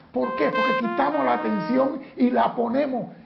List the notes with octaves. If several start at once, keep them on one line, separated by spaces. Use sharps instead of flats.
C5
C5
F4
D#4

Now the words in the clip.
¿Por qué? Porque quitamos la atención y la ponemos.